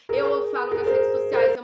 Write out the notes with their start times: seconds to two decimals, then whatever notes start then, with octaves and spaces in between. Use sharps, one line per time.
0.09 G#4 A#4
0.71 G#4 A#4
0.86 A#4 C5
1.33 A#4 C5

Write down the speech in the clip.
eu falo nas redes sociais, eu